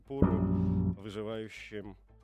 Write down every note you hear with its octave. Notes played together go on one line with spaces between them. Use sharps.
A#1 F#2 G3